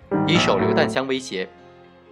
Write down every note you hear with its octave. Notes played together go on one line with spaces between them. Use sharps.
G#2 D#3 G3
A#1
A2 F#3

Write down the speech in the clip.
以手榴弹相威胁，